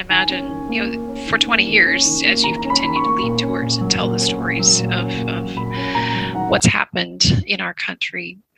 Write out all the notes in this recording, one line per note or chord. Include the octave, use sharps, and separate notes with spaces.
D#3 G#5
C#4
D#3
A#3
D#3
C#4
D#3
A#3
D#3
C#4
D#3
A#3
D#3 A#5
C#4
B5
D#3
C#6
A#3
A#2
C#4
A#2
F#3
A#2
C#4
A#2
F#3
A#2
C#4
A#2
F#3
A#2 B5
C#4
A#2 A#5
F#3
D#3 F#5